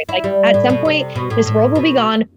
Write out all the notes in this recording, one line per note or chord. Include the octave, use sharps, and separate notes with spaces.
E4
G3
A2
B2
C3
B2
A2
A2
B2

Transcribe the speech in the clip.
Like at some point, this world will be gone.